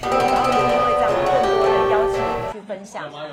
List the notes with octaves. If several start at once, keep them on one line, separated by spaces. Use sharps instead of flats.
A#2 G3 B3
C4
B3
C4
B3
C4
B3
G3
D3 C4
B3
C#3 F#3 A3 F4
F#4
G4
A#2 F3 A3
A#2 F#3 A3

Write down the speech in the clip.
然后也因为这样，更多人邀请我们去分享